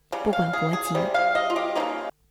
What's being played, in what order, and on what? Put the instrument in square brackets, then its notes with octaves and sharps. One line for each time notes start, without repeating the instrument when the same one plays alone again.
[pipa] C#3 G3
F5
G#4
G#4
C3 G3
F5
D#5
F4
G4
G3 A#3 D#4
C#3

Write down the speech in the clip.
不管国籍。